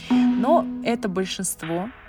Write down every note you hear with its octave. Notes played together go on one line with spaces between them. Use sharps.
B3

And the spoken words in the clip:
Но это большинство.